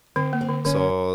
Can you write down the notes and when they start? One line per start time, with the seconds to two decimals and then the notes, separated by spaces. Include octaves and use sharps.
0.16 D3 C4
0.33 A#3
0.41 C4
0.49 D3
0.65 D3 C#4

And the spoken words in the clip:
Så